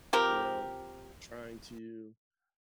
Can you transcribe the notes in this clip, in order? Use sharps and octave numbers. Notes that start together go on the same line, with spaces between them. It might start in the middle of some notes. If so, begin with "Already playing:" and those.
F3 C4 G4 A#4